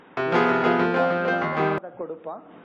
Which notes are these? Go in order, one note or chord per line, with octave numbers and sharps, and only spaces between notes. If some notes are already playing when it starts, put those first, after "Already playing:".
C3
F3 B3 F4 G#4
C3
F3 B3 F4 G#4
F3
C4 F4 C5
F3
C4 F4 C5
D#2
D#3 G3